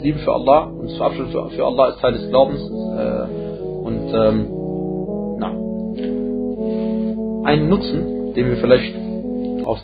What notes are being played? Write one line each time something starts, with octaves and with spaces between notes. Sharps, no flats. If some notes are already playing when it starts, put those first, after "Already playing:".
Already playing: B2 D#3
C#3 E3
E3 G#3
E3 G#3
F#3 A3
E3 G#3
D#3 F#3
C#3 E3
D#3 F#3
E3 G#3
F#3 A3
G#3 B3
F#3 A3
F#3 A3
G#3 B3
F#3 A3
F#3 A3
G#3 B3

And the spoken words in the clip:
Lieben für Allah und das Verabscheuen für, Allah ist Teil des Glaubens. Äh, und ähm, na. Ein Nutzen, den wir vielleicht aus